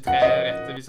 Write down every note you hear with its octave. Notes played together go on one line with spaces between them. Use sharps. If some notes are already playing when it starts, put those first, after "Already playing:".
F#5
D#5